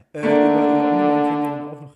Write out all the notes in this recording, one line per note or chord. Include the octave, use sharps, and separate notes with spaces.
D3 A3 A#3 D4